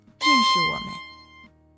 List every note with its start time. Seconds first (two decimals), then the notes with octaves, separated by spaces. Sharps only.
0.22 C6